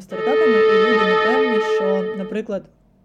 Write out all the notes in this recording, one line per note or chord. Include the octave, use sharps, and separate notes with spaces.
A4 D#5